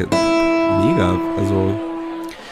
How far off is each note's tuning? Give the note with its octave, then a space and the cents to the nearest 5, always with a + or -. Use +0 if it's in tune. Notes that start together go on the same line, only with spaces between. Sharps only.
E4 +5